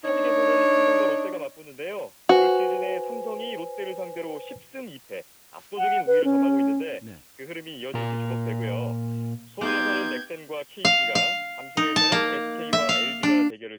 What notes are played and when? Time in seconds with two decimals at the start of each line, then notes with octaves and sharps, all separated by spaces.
0.04 D4 D#4 C#5
2.29 F#4 B4 C5 G#5
5.78 F#5
6.07 B4
6.24 C#4
7.94 A#2 A#4
9.61 B3 C4 D#4 G4 F5 G6 G#6
10.85 F5
11.15 F5
11.77 D#4
11.96 A5
12.12 A#3
12.73 E5
12.89 F5
13.23 D4